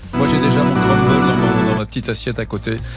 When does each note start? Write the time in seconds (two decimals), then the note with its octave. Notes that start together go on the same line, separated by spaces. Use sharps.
0.13 B2 F#3 B3 E4
0.44 B2 F#3
0.75 A2 F#3 D4 F#4
1.06 B2 F#3 B3 E4
1.22 D4 F#4
1.38 B2 F#3 E4 A4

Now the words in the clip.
Moi, j'ai déjà mon crumble dans, mon, dans ma petite assiette à côté